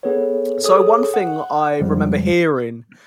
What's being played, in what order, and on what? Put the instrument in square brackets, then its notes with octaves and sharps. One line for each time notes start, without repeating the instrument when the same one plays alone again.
[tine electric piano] B3 G#4 A4 B4 C#5
G#4 A4 C#5 D#6
F#5
F2 C#3 F3 G3 G#3